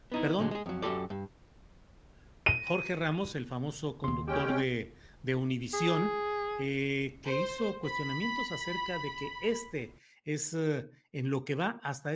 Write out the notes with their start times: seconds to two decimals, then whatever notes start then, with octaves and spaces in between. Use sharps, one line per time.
0.12 B3 D#4 E4
0.39 A#2 D3 F#3 G#3
0.51 G#3 G#4
0.66 F2 F#3
0.82 F#2 F#4 G4 A4 D5
1.10 G2
2.46 D#7
4.04 D#2 C#3 C6
4.28 G#3 C#4 G4 G5
4.50 C4
5.73 G#4
7.25 C5
7.85 B5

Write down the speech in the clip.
perdón, Jorge Ramos, el famoso conductor de, de Univisión, eh, que hizo cuestionamientos acerca de que este es, eh, en lo que va hasta